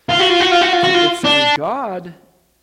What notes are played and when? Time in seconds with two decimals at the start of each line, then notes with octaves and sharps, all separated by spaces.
0.09 F4
0.19 F#4
0.29 F4
0.40 F#4
0.52 F4
0.61 F#4
0.73 F4
0.83 F#4
0.94 F4
1.24 D4